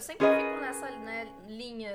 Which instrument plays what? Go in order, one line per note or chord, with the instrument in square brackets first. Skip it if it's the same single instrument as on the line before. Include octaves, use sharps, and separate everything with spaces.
[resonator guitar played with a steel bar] C#4 F4 G#4 A#4 B4 D#5